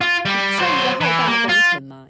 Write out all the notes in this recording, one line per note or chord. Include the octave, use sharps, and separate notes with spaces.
F4
G3
F#3 C5
E3
A#3
F4